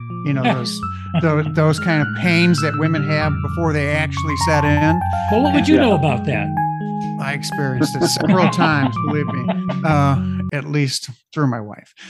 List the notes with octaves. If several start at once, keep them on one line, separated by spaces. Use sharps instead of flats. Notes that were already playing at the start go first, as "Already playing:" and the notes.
Already playing: A#2 D6
F3
G#3
G#3
F#2 E6
F#2
D#3
F#2
G#3 F6
F#6
A2 F#6
F#6
A2 G6
F#6
A2
E6
D3 E6
E6
G3 F6
E6
F2 D6
F2
F2
C#3
F2 C#6
C6
F2 A#5
A5
F#2 A5
A5
F#2 G#5
G5
F#2 F5
G#5
F#3
G5
F#2
F#2
G#3
D#3
D#3 G#5
G#3
D#3
D#3
G3 G#5
B2
B2
B2
C#6
G#3 C6
A2
F3 D6
F3
F#3
C#3
F#2
F#3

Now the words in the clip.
you know, those those those kind of pains that women have before they actually set in. Well, what would And- you Yeah. know about that? I experienced it several times, believe me, uh, at least through my wife.